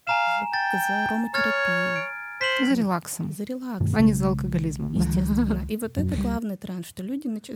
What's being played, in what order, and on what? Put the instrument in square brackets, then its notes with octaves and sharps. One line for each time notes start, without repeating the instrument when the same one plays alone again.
[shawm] F5 [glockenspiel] G#5 A#5 E7
[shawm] G5 [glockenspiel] A6
[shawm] C#5 [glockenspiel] F6 G#6 A6
[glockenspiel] D7
[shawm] C5 [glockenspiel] B6 F#7
[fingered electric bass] G2 B2 D#3 A3
B1 C#3 G#3
C#2 D#3 F3 G#3
E1 F#2 F#3
C#2 G3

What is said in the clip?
за, за ароматерапией. За релаксом. За релаксом. А не за алкоголизмом. Естественно. Да. И вот это главный тренд, что люди, нач...